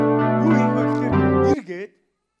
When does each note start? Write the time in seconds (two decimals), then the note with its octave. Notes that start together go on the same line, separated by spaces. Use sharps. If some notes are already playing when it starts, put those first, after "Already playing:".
Already playing: B2 A3 D4
0.19 B2 A3 D4
0.50 B2 A3 D4
0.81 B2 A3 D4
1.11 F#2 D3 G3 C4 G4